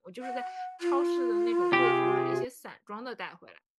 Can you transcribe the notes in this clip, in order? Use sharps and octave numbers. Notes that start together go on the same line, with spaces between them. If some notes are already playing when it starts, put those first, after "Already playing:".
F#5
F4
C3 G4 G#4